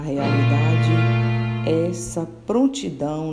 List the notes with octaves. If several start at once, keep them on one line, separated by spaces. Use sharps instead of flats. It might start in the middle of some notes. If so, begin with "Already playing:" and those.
A#2 A3 F4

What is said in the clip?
realidade, essa prontidão